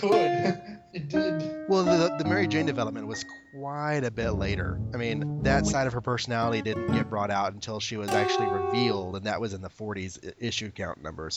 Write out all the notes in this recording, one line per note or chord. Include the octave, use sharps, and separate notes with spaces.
F4
D#4 G6
D4 E5
G#2
C#4
A#6
G#1 C#2 F#2
A2
D3
C2 F#2 D#3 G#3
C#4
F4 C#5
C3 D#3 A3 A#3 C#4 F#5
F#4 G4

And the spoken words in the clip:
could? it did. Well, the the Mary Jane development was quite a bit later. I mean, that What- side of her personality didn't get brought out until she was actually revealed, and that was in the 40s issue count numbers.